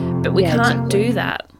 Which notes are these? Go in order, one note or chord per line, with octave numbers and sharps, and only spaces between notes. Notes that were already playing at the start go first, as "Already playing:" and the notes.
Already playing: F2 C3
A#3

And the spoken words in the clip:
But we Yeah, can't exactly. do that.